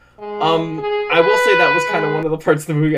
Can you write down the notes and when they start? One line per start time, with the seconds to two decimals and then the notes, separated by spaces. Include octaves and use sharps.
0.19 G#3
0.78 G#4
1.12 B4
1.89 G#3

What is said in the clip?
Um, I will say that was kind of one of the parts of the movie